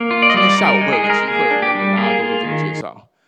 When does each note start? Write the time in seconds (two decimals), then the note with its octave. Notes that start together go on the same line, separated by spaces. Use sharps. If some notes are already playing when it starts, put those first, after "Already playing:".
Already playing: A#3
0.11 F4
0.22 D5
0.30 D#5
0.34 G3 D5
0.58 D#4 A#4
0.81 G#3
0.93 G#4
1.04 G#3
1.10 A#4
1.27 A#3 G#4
1.51 D4
1.62 G4
1.75 G3
1.97 A#3 G#4
2.21 F4
2.44 D#3